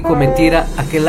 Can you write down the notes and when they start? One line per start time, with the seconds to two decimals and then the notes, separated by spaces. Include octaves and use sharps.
0.04 E4
0.12 B3
0.20 C4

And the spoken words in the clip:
cometiera aquel